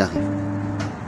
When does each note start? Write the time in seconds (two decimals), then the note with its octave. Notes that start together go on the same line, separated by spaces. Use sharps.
0.16 G#2 D4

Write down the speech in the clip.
arrive.